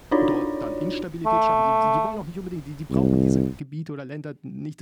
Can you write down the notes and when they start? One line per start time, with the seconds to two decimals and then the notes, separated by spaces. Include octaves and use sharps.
0.11 D4 D#4 F4 F#4 C#5 D5
1.26 A3
2.91 C2